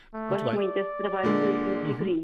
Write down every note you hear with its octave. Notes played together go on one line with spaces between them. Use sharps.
A3
D5
A#2 D3 G#3